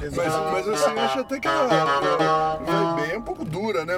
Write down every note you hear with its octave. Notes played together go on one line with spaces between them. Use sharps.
D#3
D3
C3
C#3
D#3
C#3
D3
D#3
E3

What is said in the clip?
Mas, mas assim, eu acho até que ela é, vai bem, é um pouco dura, né?